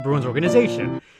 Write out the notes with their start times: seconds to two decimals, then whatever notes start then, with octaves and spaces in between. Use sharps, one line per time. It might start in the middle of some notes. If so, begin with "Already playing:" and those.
Already playing: E5
0.10 A2 E3
0.46 A#2 F3 D5
0.81 C3 E3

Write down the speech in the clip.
Bruins organization.